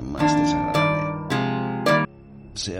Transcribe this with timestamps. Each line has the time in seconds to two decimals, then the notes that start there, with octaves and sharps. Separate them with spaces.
0.18 F2 D#3 A#3 D4
0.74 G2 D#3 D5
1.30 C3 F3 G#3
1.86 D#3 G3 A#3 D5